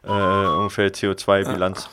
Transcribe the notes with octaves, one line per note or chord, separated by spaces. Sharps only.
B5
C6
C#6